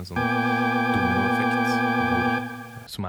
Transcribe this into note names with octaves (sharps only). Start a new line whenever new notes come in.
A#2 B3 G5 G#5 D6